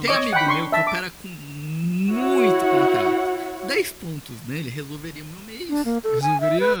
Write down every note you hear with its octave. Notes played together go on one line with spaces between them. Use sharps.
C#5 D#5 D6
F#5 G5 B5
D4 C6 C#6
E5 A5
D6
E4 F#4 C#5 F#5
D4
A#3
A4
G#5
E5
B4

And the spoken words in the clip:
tem ótimo. amigo meu que opera com muito contrato. 10 pontos nele resolveria o meu mês. Resolveria